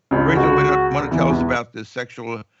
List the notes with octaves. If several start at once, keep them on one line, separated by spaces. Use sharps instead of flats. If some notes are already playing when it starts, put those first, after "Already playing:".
C#2 C#3
D3
C#2 C#3 F#4
D3
E2 E3
E2 E3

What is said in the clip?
Rachel, we want to tell us about this sexual